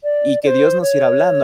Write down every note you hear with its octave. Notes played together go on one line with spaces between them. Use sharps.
D5
D5
C5
C#5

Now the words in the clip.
y que Dios nos irá hablando.